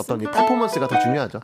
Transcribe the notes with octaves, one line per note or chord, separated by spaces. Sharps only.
D4
A4 E5 A5
B4
D#4 B4 D#5 F#5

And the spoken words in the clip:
어떤 이 퍼포먼스가 더 중요하죠.